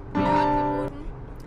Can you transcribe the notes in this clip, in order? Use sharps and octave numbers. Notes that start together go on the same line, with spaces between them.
C3 G3 D4 A5
A#5
A5